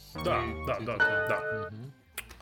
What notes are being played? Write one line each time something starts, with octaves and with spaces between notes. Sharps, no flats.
D#2 C#6
A4 D#5 F#6